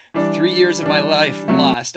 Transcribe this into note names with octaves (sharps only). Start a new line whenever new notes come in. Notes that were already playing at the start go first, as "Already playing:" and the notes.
E3 G3 D4
E3 G3 D4
C3 F#3 A3